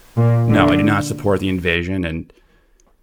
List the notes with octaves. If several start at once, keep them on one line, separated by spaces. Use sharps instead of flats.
A#2
D3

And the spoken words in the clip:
No, I do not support the invasion and